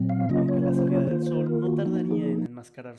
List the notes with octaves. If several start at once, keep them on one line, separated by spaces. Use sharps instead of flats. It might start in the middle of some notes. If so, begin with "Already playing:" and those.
Already playing: A#2 F#3 C4
F5
C#3 F#3 A#3 C#4 F4 D#5
C#5
C5
C#5
D#3 A#3 F4 C5
C5
A#4
F#4
F3 A#3 D#4 F#4
G#4